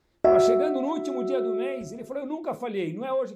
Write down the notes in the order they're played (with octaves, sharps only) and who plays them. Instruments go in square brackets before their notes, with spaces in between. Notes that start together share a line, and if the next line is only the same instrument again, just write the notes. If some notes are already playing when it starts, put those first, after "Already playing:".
[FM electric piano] F#4 [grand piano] E5